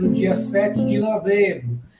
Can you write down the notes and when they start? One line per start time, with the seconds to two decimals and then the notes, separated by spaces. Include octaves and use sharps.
0.03 B2 A3 C4
0.75 B2 A3 C4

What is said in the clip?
no dia 7 de novembro.